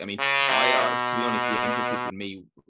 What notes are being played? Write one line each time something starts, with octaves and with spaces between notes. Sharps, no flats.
C#3
C3
B2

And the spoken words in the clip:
I mean, I uh, to be honest, the emphasis with me